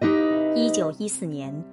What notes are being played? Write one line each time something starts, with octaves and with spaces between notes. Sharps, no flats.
D#4 G4 B4 D#5